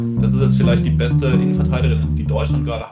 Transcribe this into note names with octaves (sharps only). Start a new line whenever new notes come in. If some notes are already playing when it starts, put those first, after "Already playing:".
Already playing: A#2
C2
C2
D#2 F3
D#2
D3
D3 F#3
D#2
D#2
D2
D2
D3